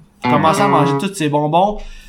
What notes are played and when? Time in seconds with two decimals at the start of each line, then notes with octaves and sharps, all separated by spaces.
0.25 B2
0.36 G2
0.47 G3
0.57 C#3